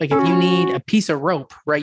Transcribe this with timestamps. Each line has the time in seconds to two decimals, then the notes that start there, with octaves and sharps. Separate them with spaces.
0.11 C#4 A4
0.19 F#4
0.26 E4
0.33 F#4